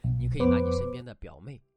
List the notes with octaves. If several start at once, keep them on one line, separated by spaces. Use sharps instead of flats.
B1
F2 B3 B4 C5 D6